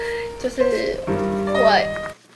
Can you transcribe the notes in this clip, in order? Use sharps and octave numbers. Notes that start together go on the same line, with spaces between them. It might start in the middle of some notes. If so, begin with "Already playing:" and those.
Already playing: A#4
C5
G2 D#3 G3
D5
D#5